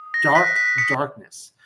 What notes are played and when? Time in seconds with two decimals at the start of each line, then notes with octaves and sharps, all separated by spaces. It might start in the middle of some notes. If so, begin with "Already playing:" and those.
Already playing: D#6
0.14 A#6
0.35 F#6 B6
0.56 B6
0.78 D#6 B6 C#7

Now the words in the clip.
dark darkness.